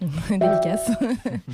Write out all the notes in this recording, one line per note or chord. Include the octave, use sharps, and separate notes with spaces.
F#4 D5 E5 G5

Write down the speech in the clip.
dédicace.